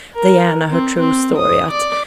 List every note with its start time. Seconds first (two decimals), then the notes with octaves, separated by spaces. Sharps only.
0.15 A#4
0.71 C4
0.99 C4
1.37 D#6
1.70 D5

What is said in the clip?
Diana, her true story, att